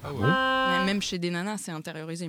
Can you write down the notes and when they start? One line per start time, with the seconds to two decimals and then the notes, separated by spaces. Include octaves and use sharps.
0.23 C4